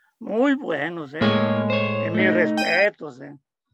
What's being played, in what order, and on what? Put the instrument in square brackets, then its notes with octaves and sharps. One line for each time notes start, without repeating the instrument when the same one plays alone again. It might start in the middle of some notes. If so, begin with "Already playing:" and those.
[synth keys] A2 G#3 [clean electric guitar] A#3 C#5
[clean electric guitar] C5 C#5
A3 D#4
[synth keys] G5 D#7